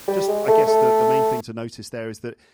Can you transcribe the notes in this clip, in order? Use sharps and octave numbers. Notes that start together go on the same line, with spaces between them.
G3
G#3
A3
A3